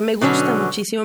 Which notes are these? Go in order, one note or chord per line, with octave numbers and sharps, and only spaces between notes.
B2 D3 F#3 C#4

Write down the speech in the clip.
me gusta muchísimo,